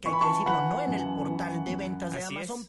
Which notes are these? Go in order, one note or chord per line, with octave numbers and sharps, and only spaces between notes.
E3 C#6
B5
A5 C#6
E3 F#5 B5
F#2
E3
F#2